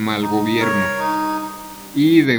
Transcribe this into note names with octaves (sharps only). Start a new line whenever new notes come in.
D#4
A#4 C#5
D#4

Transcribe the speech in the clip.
mal gobierno y de